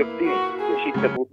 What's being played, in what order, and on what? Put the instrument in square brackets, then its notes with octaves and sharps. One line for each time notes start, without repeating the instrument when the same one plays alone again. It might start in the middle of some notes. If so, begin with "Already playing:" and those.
Already playing: [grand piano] A#3 E4 B4
[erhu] F#4
G#4
[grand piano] C#3 F#3 C#4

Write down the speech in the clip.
אופטימי. יש התקדמות